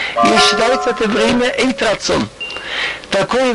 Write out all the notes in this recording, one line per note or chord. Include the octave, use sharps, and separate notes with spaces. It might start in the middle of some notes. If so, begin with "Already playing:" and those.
D5 F5 C6 D6
G#4 F#5 C6 F6 A6
E6
C#5
F7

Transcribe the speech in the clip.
И считается это время Эйтрацон. Такое